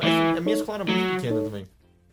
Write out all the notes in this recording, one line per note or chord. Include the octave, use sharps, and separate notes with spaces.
E3 A3
D#4 A4 C#5
F#3 A3
D#4 A4 C#5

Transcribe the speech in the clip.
É que a minha escola era muito pequena também.